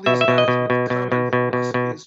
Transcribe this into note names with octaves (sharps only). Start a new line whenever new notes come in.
B2 E5
E5
B2
D#5
B2
B2
B2
B2
B2
B2
B2